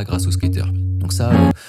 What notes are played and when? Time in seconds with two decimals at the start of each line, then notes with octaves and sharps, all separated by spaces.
0.12 F#2
0.43 F#2
1.31 F3 A#3 C#4 G#4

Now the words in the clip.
grâce au skater. Donc ça, euh,